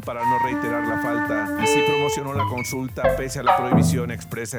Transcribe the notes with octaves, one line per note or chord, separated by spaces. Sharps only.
A#5
D4
A4
G#2 B5
C#7
G1 C5 E5
C#5 F#5 G5 A#5 D6 D#6
F#2 A#2 C#3 E3 A3 B3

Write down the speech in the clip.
para no reiterar la falta y sí promocionó la consulta pese a la prohibición expresa